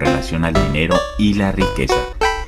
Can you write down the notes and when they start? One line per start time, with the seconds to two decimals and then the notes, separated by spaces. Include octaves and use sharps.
0.05 C4 F4
0.55 G#1 G3 E5
0.91 C#5 D5
1.60 G1 B4
1.89 F#4 B4
2.21 A4 G5 B5